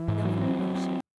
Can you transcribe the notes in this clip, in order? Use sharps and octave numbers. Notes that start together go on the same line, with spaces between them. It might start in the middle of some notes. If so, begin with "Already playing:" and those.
Already playing: E3
G#2
F#3
C4
F#3
C4